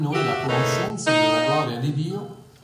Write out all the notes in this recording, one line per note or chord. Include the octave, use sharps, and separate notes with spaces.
F#4 G4 E5
E3 A3 A#3 D#4 G#4 C#5
D#4